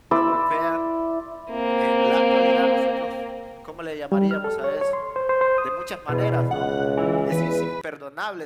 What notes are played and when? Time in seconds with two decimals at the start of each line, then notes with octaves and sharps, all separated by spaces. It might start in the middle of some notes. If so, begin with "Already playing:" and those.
0.11 E4 D5 C6 E6
1.51 A#3 C4
4.12 G3
4.31 F6
4.44 A4
4.64 C#5
4.81 C#5
4.93 C6
5.16 C5
5.29 C5
5.41 C5
5.58 D#6
6.09 E2 B2
6.51 C#2 F#5
6.97 E3
7.32 E2 B4